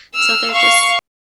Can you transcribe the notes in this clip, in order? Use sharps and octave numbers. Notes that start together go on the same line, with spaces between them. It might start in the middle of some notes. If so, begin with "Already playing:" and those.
E6 F6
F5 C#6